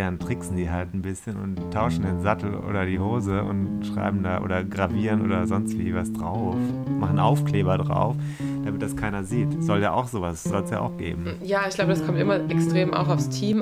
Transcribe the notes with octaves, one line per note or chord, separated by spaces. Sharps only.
F2
F2
E2
F2
F2
G2
G#2
A#2
A2
A#2
B2
C3
C#3
D3
C#3
D3
E3
F3
E3
D#3
D3
D#3
E3
E3
D#3
D3
C3